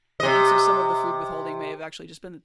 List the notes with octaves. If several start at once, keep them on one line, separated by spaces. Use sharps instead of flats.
C3 D#5